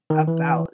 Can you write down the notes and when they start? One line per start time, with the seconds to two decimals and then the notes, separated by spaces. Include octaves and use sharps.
0.10 D#3
0.27 E3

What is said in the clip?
about.